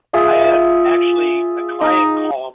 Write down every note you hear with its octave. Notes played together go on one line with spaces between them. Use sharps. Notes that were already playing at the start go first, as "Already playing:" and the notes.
F4 G#4 E5 G#5
D#4 A#5